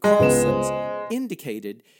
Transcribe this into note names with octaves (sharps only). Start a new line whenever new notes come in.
G#3
C#2 B3 E7
C5